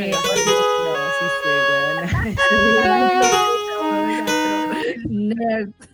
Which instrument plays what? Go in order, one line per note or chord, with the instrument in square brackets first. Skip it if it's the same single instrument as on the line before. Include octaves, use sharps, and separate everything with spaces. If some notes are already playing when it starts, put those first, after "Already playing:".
[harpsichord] C#5
B4
A#4
[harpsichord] G#4 [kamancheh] B4
[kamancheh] C#5
C#5
C#5
F#4
[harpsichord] A#4
G#4
[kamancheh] D#4
[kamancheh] D#4 [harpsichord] B4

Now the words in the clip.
eh, iba a No, sí sé, weón. la biblioteca, weón,